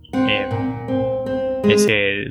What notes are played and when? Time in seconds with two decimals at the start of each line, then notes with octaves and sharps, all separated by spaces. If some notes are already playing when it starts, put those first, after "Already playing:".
0.13 C4 F#5
0.51 A#2
0.88 C4
1.26 C4
1.64 G#3